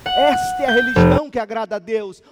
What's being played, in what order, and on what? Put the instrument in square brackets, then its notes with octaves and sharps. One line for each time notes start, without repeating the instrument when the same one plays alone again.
[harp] F#5
G6
F1